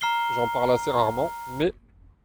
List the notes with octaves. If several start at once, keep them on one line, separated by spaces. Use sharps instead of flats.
A#5 F6 C7 G7